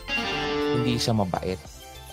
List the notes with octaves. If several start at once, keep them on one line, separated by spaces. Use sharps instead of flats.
C#4
A#3
G3
D3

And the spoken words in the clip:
hindi siya mabait.